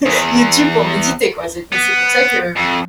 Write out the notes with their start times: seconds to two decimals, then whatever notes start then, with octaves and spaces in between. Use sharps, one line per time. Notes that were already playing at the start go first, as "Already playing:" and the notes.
0.06 E2
1.72 B3
2.57 F2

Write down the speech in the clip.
YouTube pour méditer, quoi. Et c'est pour ça que, euh,